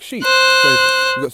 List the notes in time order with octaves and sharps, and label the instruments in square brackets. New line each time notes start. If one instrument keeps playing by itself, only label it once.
[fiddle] C5 F#6